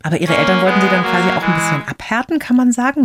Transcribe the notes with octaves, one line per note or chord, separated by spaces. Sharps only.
A#3 C#4
G#3 B3
F#3 A#3
E3 G#3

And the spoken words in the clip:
Aber ihre Eltern wollten sie dann quasi auch ein bisschen abhärten, kann man sagen.